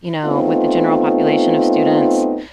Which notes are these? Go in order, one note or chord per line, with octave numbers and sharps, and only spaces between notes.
A3 B3 C4 D#4 F4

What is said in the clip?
you know with the general population of students